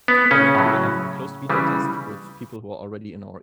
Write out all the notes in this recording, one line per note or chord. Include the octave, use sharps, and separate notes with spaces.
B3
C#3 C#4
A2 F#3
C#3 E3 G3